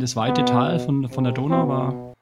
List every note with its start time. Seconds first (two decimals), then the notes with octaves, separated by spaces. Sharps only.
0.27 B2 B3
1.09 C3
1.50 B2 C4